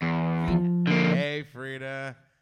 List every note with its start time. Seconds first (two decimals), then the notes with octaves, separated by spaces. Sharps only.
0.02 E2
0.48 F3
0.87 D3 A#3